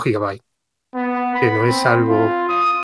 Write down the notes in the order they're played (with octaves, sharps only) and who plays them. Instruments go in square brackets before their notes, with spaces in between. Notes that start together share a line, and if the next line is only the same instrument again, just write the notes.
[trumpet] B3
B5
C4
F4
D#6